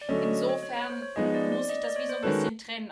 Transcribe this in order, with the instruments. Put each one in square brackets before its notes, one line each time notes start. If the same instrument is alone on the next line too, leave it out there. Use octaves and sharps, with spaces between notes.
[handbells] D5
[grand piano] D3 F#3 A3 C#4 [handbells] D#5
[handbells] D#5
C#5
C#5
C#5
C5
C#5
[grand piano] F3 G#3 B3 D#4 G#4 [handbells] D#5
[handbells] D5
D5
D#5
D5
C#5
C5
[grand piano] D#3 G#3 C#4 F#4 A4 [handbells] B4